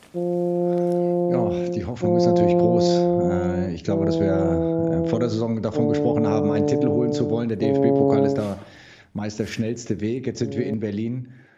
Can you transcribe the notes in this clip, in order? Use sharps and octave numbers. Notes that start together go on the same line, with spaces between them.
F3
F3
E3
D3
C#3
C#3